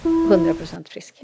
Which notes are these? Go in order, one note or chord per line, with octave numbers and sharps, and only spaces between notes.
E4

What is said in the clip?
100% frisk.